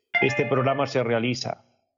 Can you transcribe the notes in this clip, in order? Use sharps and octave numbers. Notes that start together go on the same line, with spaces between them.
F5
G#5
D5